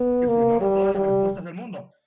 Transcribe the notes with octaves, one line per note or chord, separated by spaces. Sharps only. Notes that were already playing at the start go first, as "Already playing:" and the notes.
Already playing: B3
A#3
G3
G3